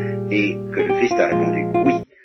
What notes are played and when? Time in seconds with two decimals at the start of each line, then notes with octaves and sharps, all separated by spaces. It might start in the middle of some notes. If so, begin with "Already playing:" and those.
Already playing: A#2 G3 G#4
0.79 G#4
0.89 G4
1.11 F4
1.32 A#2 F3 G#3 F4
1.74 F4
1.86 F4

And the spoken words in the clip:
Et que le Christ a répondu oui.